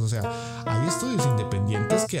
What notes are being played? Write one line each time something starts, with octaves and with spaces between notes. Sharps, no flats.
A#3
E4
F4
B3
G#4
A3